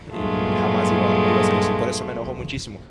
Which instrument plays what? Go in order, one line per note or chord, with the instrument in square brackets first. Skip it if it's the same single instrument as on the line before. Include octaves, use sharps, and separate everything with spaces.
[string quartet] G2 A#2 F#3 G#3 A3 F4